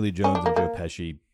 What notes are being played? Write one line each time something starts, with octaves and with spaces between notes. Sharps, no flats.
C#4
D4
A#3
A#3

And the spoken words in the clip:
Lee Jones and Joe Pesci